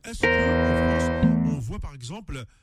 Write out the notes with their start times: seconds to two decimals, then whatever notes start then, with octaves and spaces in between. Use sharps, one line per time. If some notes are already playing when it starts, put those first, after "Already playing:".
0.23 E2 A#4 C5
1.22 E3 A3 B3